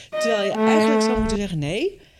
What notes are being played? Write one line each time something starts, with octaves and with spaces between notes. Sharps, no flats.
D#5
A3